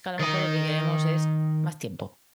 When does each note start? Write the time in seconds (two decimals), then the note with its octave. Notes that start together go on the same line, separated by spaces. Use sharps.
0.19 D#3 D#5